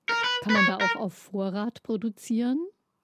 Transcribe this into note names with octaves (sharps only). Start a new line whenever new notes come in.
A#4
B4
B4
C#5
A#4